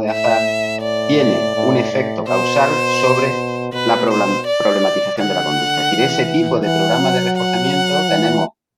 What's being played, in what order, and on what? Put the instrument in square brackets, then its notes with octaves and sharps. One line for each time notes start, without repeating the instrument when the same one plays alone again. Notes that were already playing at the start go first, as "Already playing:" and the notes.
Already playing: [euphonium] A2
[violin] E5
D5
[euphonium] A2
A2
[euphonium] B2 [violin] C5
[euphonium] B2 [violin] B4
[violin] C5
D5
[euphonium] D3 [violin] F#5
[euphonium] E3
[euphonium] E3 [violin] F#5
[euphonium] F#3
[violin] F#5
[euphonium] E3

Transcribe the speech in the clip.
de azar tiene un efecto causal sobre la problematización de la conducta. Es decir, ese tipo de programa de reforzamiento tenemos